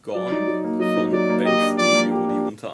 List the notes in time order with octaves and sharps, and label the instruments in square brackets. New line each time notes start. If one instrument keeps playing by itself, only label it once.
[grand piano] F#3 [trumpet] D5
[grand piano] D#4
F#3
A#3
[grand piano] F#3 [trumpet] D#5
[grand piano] D#4
[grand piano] F#3 [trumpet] D5
[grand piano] A#3
[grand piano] G4 [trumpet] D#5
[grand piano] D4
[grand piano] F3 [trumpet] D5
[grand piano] A#3
G4
D4